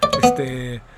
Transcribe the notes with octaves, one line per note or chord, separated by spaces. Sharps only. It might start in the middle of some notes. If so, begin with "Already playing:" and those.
D5
C#5
B3